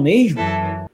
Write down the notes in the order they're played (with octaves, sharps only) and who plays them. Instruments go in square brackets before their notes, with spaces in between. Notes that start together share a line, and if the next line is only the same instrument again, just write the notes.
[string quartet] F#2 E3 E4 A4